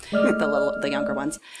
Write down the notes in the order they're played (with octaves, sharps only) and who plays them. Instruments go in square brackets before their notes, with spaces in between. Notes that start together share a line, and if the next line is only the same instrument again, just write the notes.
[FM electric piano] G#3 A3 D5 D#5 F6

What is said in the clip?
hmm. the little, the younger ones.